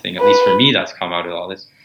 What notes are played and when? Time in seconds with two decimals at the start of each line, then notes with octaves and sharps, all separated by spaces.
0.20 B4